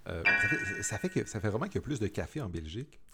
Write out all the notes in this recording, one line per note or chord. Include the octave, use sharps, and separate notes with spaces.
F#6 G#6 A#6 D7 E7